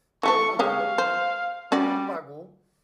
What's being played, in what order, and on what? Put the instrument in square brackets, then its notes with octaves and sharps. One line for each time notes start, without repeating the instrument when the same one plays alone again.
[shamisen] E3 A3 A4 [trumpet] C#6
[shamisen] G#3 G4 C#5 [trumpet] F5
[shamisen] C5
[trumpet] G3 [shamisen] C#4 F#4 D5